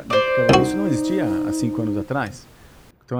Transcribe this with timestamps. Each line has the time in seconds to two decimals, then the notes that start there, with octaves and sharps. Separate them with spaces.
0.10 C5 D5
0.49 C2 D#4 F#4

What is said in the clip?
de carbono? Isso não existia há cinco anos atrás. Então,